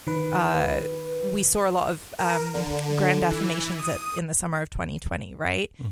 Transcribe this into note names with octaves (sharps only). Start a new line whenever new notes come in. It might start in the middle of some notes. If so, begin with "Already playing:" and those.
D#3 B4
A#4
D3
E3
D#6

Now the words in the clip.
uh, we saw a lot of um, grand affirmations at, in the summer of 2020, right?